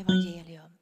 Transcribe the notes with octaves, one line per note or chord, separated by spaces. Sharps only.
F#3